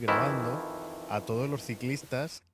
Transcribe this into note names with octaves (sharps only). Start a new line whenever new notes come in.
F2 D#3 E3 E4